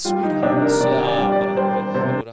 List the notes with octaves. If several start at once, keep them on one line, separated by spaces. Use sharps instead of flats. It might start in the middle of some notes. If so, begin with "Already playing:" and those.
G3 F4
D#4
C3 D4
A#4
C3 D5
D5
G3
D5
G3 C5
C3 C5